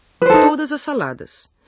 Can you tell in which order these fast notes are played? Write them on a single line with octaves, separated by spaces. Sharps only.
B4 C5 A4 D#4